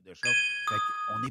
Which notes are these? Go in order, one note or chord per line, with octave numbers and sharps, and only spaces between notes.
G#6 D#7 G7
D#6